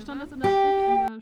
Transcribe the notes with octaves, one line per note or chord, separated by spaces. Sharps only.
G4 G5